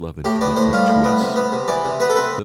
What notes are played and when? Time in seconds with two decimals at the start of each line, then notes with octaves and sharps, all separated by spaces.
0.24 A2 G4
0.41 B3 D5
0.56 A2 C5
0.73 G3 F4
0.89 A2
1.04 B3
1.20 C3
1.36 B3
1.52 C3
1.68 E3 D5
1.85 C3
2.00 B3 B4
2.10 A4
2.16 C4 B4